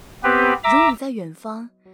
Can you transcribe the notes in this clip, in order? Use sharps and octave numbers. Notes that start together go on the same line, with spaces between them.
B3 C4 G4 B4
E5 A#5 D6 E6